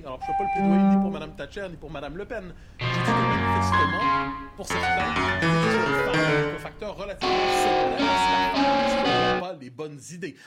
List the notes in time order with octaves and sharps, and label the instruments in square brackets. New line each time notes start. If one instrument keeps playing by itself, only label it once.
[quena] G5
[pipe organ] G3
[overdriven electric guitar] B2 F3
[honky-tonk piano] A#3
[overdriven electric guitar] F#2
[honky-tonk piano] C6 G#6
[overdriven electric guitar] C#3
[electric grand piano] F2
F#5
D#2
F#2
A6
E3
A2
A#4
C#3
B4
D#3
D3
[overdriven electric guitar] C4 F#4
C#4 A#4
C4 C#4
F#3 B3